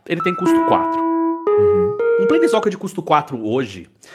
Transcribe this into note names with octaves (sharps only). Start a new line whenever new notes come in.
E6
E4
G#4
A#4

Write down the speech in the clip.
Ele tem custo 4. Uhum. Um Planeswalker de custo 4 hoje,